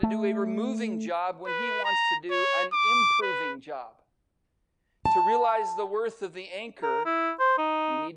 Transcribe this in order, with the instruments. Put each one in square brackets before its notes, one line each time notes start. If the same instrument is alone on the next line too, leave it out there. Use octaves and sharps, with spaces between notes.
[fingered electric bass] A3
[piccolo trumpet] B4
A#5
C#5
D6
B4
[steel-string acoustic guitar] A5
[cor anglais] A#4
E4
C5
D#4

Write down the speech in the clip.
to do a removing job when He wants to do an improving job. To realize the worth of the anchor, we need